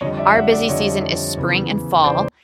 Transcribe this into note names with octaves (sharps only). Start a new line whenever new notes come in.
F2 D3 G3 C#5 D#5
D5 E5
E5 F#5
D5 E5
F2 D3 G3 C#5 D#5
E2 C#3 E3
C#3 E3 C5 D5